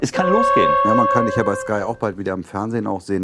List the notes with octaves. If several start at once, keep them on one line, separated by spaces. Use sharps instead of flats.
C5 C#5